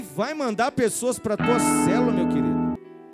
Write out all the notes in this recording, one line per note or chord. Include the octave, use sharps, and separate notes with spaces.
E2 G#3 D4 A4